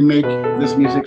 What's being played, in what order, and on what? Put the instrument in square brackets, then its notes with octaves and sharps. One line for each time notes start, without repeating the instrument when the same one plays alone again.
[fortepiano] B2 B4
A4
B3
A4
B2 F#4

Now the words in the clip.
make this music